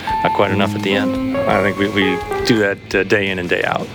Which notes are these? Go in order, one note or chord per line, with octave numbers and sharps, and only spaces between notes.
A5
G#2
C4
C#5
C#6
G#4
G4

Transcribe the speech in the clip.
not quite enough at the end. I think we, we do that uh, day in and day out.